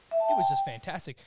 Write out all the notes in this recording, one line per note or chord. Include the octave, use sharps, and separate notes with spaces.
E5
A5
G5